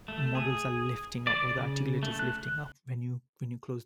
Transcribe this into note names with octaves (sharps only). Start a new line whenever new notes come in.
A3
G#4
D5
C#3
A3
F#6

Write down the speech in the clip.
models are lifting up or the articulator is lifting up when you when you close